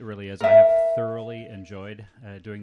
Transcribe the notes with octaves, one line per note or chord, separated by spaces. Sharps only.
A#4 E5